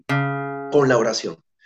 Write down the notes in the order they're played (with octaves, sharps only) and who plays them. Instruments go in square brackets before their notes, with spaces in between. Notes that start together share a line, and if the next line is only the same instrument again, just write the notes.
[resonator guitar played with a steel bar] C#3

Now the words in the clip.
con la oración.